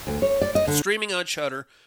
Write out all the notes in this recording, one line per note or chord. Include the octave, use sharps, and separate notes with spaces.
D2
C#5
D5
D#5
D3